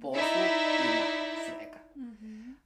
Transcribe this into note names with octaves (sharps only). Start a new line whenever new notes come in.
D#4 E4 D5 E5